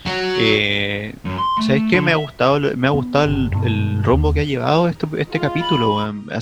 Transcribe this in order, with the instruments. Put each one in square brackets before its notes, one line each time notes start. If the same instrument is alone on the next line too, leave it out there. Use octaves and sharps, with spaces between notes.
[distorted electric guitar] F#3
[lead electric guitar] F#2
C6
A3
D3
E5
[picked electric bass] B3
G1 C3
G2 B2 D#3
D#2
[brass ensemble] G#3 F4
[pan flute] B5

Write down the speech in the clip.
Eh, ¿sabes qué? Me ha gustado, me ha gustado el, el rumbo que ha llevado este, este capítulo. Ha